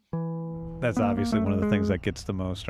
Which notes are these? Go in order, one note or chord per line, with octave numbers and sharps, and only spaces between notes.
E3
B3
A#3
A#3
A3
G#3
G#3